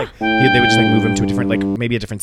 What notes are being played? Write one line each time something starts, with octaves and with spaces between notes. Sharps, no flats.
A2 G5
G2
A2
G2